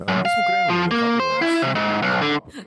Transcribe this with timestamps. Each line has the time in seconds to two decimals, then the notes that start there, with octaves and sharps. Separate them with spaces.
0.08 F#2
0.25 F5
0.70 F3
0.91 A#3
1.20 C5
1.42 E4
1.62 C3
1.75 G#2
2.02 B1
2.22 D3